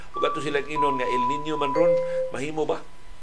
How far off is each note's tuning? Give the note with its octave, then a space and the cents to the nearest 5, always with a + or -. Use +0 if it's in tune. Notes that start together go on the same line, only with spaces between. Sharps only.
D6 -25
B5 +10
C5 -15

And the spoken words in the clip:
Ug ato silang inon nga El Nino man ron. Mahimo ba?